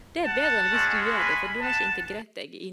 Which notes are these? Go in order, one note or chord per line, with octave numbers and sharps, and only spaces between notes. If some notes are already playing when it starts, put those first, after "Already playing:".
F#5 A5
G#3 C#4 F#4
G#5 B5
F#5 A5